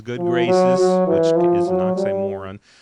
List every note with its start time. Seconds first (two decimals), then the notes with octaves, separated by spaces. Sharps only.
0.17 F3
0.47 F#3
0.78 F#3
1.07 E3
1.36 F3
1.67 F#3
1.97 G3